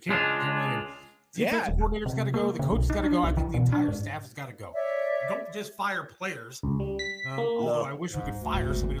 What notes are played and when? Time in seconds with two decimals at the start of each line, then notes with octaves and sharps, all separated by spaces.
0.09 C#2 G#3 D4 F4
1.69 D#1
2.06 C3
2.34 A#3
2.59 C#3
2.72 B1
2.90 D#4
3.04 D4
3.23 C2
3.37 E3
3.54 B2
3.72 D4
3.88 G#2
4.73 C#5 D5 E5
6.63 C#2
6.80 G3
6.99 B6
7.38 A#3
8.11 G#2
8.23 G3
8.39 D2
8.54 A2
8.69 G#1 E2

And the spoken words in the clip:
can't. You can't really name. Yeah. Defensive coordinator's got to go. The coach has got to go. I think the entire staff has got to go. You don't just fire players. Um, although I wish we could fire somebody